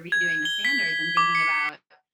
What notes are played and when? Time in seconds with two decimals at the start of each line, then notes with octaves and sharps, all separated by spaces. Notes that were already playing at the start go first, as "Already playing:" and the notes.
0.12 G#6
0.45 G7
0.65 B6
1.17 D6
1.35 C#7